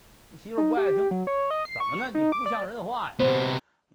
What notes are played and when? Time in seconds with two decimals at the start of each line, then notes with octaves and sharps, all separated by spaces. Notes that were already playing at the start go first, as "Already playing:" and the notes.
0.58 D#4
0.77 G4
1.11 F#3
1.27 C#5
1.51 D#5
1.65 C7
1.80 C#6
2.15 D#4
2.32 D6
2.46 D5
3.20 C3 B3 C5